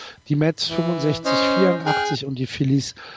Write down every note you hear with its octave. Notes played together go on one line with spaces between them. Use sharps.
E3
C#4 C5 D#5
G#4 G5 F6 F#6